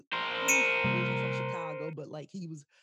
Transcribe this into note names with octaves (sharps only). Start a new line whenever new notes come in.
A#4 C5
C#7 D#7 E7
C3 G3 A#3